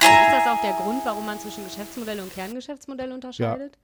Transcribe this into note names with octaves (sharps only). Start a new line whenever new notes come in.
E4 G#4 E5 A#5